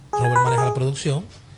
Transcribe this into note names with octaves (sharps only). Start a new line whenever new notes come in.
G#4
G#5
B4
A#4
G#4